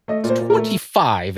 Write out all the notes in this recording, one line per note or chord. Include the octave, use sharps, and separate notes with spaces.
A3 D#5
A#2
C5
A#2
A#4
A3